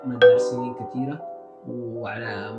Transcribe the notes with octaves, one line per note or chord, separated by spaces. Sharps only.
B4